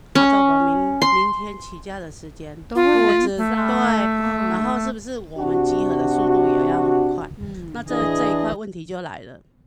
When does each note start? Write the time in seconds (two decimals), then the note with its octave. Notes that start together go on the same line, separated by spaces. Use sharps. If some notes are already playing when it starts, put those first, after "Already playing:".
0.15 C#4
1.02 C6
2.76 F4
3.37 A3
5.38 C3 D4 F#4
7.89 E3 D4 G#4 D#5